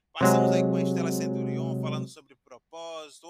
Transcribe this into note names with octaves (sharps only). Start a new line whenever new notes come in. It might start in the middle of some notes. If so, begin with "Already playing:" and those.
C3 F#3 G#3